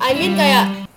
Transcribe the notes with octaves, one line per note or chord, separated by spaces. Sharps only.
C#4
E4
G3